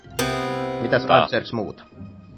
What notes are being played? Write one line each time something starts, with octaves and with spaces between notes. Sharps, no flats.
C3 B3 C4 E4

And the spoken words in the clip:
Mitäs Tää- Archers muuta?